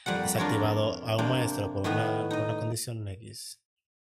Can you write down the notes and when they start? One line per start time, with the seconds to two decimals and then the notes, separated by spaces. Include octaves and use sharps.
0.06 F2 G3 A#3 F#5
0.38 D4 F4 A#4 B4 C#5
1.18 C3 A#3 C4 D4
1.84 A2 D#3 B3 E4 B4 D#5
2.31 D#4 D#5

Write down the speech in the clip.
desactivado a un maestro por una, por una condición X?